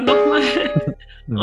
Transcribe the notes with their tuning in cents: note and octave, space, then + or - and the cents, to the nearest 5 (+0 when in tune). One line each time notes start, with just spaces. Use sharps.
G#4 +0 D5 +0